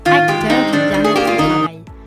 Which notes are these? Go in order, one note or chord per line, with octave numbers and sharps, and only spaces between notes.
D#3 F4
G#3 G4
C4 D#4
D#3 D4
D#3
G#4
A#3 G4
F4
D#3 D#4